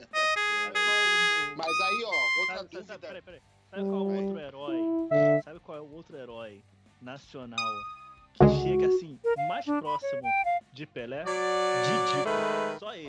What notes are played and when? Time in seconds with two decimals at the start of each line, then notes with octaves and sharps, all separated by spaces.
0.15 D#5
0.36 G#4
0.75 G#4
1.68 D#6
2.12 C6
3.77 G3
4.68 E4
5.11 D3 E5
7.58 D#6
8.40 C#2 D3 G#3 F#4
9.24 A#4
9.37 F5
9.66 D4
9.86 B5
10.03 C#5
10.23 G5
10.45 F5
11.25 F#3 F#4 D5
12.25 D#3 G#3 A3 B4